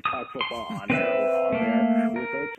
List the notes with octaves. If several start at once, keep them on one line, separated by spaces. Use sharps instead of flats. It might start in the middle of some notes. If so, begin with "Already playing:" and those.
D#6
C6
C4 B4 E5
A3 A#3
A#4